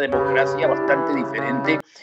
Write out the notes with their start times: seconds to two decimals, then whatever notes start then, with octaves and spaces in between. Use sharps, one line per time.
0.08 C#5
0.12 C#3 G4 B4
0.38 C#3
0.63 D4 E4 G4
0.88 E3
1.14 C#3
1.38 C#3
1.65 G3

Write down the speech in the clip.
democracia bastante diferente